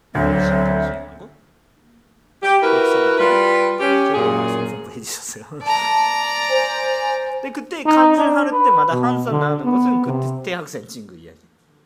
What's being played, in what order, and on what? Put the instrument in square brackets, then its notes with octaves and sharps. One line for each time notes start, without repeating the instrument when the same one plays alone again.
[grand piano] D2 [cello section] D3 C4 [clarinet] F#3 [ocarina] E5
[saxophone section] G4
E4 F#4 A#4 B4
G3 F4 B4
C#4 G4
F#2 A#2 G#4
[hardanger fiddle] D5 A#5 [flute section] A5
[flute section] C5 G#5
[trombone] D#4
D4
B4
B2
D3
B3
C3